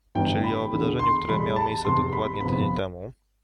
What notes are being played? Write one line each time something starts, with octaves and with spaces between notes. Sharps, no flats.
G1 G2 E3 G3 B3 G5
B5
E1 E2 D3
C6
E2 B2 G3 B5
A5
F1 E2 C3 C6
B5
G1 F2 C3 F3 B3 B5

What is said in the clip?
czyli o wydarzeniu, które miało miejsce dokładnie tydzień temu.